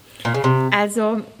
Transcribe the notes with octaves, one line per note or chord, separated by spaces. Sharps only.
A#2
C#3
C3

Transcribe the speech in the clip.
Also